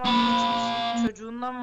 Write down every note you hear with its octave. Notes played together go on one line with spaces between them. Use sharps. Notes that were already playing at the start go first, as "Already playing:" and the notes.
A#3 B5